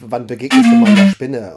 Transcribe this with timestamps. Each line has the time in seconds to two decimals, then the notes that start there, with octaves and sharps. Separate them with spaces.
0.52 C4
0.63 A#3
0.85 G#3
0.96 G3